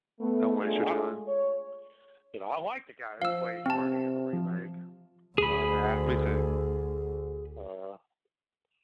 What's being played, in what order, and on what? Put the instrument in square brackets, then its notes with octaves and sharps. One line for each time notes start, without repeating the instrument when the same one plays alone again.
[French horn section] A3 B3
G#3 A3 D4 F4 G#4
C#5
[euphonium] F3 [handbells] F5 E6
[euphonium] C3 [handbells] C4 A5
[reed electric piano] F3
[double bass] D2 [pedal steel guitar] G#4 B5